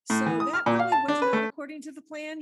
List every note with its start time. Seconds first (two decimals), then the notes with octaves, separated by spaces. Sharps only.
0.10 A2
0.26 E3
0.40 D#6
0.53 F6
0.66 A#2
0.79 F5
0.92 A5
1.08 D4
1.22 B4
1.33 A3